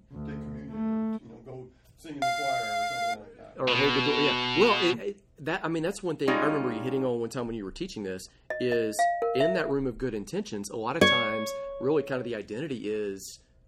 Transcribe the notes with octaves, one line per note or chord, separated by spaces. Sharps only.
D2
A3
F5
B2
G3 G#3 C#4 D#4 F4
D#5
D#5
F5
A#4
E5
C#5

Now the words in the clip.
take communion, or you know, go sing in the choir, or something like that. or hold the door. Yeah. Well, it, it, that I mean, that's one thing I remember you hitting on one time when you were teaching this is in that room of good intentions. A lot of times, really, kind of the identity is